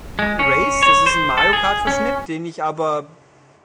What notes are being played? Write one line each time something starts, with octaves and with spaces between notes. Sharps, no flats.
G#3
C#4
C#5
C5
A4
G#4
C#4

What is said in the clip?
Race. Das ist ein Mario Kart Verschnitt, den ich aber